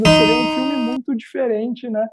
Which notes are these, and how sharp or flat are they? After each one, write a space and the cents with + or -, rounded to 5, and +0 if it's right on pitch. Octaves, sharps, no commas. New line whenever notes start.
D#4 +0 C6 -45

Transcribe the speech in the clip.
Seria um filme muito diferente, né?